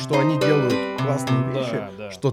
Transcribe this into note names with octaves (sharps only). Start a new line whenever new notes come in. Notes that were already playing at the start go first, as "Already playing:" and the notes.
Already playing: C3
D#4 C5
G3 B4
C4 B4
C3
C3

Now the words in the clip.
что они делают классные вещи, Да, да. что